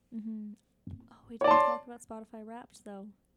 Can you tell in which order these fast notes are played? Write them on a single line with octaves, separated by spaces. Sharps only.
C#5 D5 A5 C6